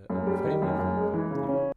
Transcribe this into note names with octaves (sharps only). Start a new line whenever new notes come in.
F#2
G3
D#3
F#2
F#2
G#3
E3
C#3
C#4